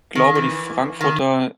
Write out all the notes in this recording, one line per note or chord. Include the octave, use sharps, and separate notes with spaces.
D#3
E3
D#3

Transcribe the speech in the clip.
glaube, die Frankfurter,